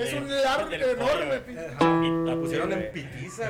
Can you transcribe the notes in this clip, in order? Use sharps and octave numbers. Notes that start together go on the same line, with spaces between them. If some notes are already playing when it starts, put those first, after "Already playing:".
E3